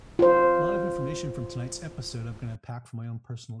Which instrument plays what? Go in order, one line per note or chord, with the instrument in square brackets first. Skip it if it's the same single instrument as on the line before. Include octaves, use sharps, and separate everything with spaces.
[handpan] F4 C5